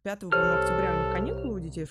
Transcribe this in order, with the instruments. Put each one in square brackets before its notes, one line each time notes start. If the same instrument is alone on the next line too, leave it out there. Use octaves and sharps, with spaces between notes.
[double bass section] C2 [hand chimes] G4 C5 C#5 [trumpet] A4 [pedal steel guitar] F6